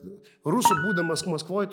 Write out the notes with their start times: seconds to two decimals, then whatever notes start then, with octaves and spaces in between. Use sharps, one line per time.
0.65 A#5
0.71 E6
0.77 F#6